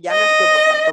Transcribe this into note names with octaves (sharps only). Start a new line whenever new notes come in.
D#5